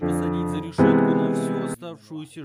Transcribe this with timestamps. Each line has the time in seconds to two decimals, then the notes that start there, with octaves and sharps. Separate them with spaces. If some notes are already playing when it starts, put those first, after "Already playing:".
Already playing: F2 D3 F3
0.78 C3 E3 G#3 B3